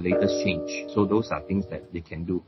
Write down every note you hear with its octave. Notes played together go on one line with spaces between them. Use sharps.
D4 F#4 G#4 A#4 D5 D#5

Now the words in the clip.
latest change. So those are things that they can do.